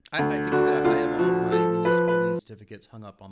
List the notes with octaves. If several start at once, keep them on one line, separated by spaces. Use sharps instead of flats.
D2
D3 F#4
D2 F4
F3 F#4
F3 A4
F3 B4
B4